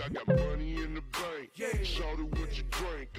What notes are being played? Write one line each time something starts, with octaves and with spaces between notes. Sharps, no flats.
C#3 F3 C5